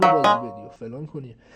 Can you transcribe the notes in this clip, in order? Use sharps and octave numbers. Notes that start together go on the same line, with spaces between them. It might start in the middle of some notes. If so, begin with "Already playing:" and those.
F#3 A#4 C#5 F5 A#5 C#6
G#3